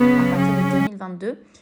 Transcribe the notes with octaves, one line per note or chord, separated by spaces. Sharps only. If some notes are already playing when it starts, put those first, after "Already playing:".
Already playing: C#3 F#3 B3
C#4